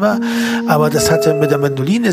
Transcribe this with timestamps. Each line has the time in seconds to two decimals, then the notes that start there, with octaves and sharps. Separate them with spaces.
0.12 A#3
0.97 G#4 E5